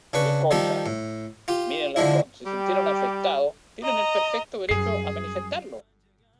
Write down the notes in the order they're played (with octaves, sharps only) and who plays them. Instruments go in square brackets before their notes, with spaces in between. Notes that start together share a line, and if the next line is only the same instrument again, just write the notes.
[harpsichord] C#3 D4 B4 C#6
D#3 F3 G3 G4 A4
A2
F4 G4
D3 F3 G#3 D4 E4
[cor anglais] G3 [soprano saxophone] G4
[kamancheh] D#5 A#5
[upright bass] F#2 G3 [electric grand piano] G#4 C7